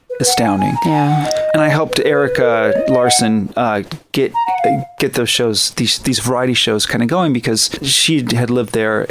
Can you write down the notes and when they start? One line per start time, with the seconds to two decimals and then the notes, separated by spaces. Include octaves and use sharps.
0.10 B4
0.26 F#5
0.42 G#5
0.58 G#5
0.75 A#5
0.92 G#5
1.08 F#5
1.24 D#5
1.90 B4
2.02 B4
2.14 B4
2.27 B4
2.39 A#4
2.51 B4
2.63 C#5
2.75 D#5
2.87 D#5
3.04 F#5
4.34 A#5
4.47 F#5
4.59 F5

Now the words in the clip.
astounding. Yeah. And I helped Erika Larsen uh, get get those shows these these variety shows kind of going because she had lived there